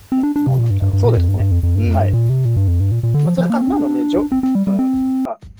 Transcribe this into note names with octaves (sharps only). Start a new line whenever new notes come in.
C4
D4
D4
C3
A#2
G2
G2
G2
A#2
F2
G2
G2
F2
F2
G2
F2
G2
A#2
C3
A#2
G2
F2
G2
A#2
A#2
D3
F3
F3
A#3
C4
D4
C4
C4
G3
G3
C4